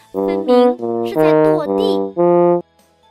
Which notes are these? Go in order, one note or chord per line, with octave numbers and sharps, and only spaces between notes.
G2
B3
A#2
D#3
G2
F3